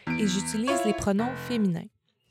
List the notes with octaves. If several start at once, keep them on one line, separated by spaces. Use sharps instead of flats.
E2 D7
E4 F4 C#5
F1